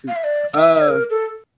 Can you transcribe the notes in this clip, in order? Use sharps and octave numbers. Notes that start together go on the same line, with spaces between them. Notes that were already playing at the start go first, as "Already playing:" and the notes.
F5
E5
D5
E5
C#5
A#4
A4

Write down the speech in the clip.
too. Uh,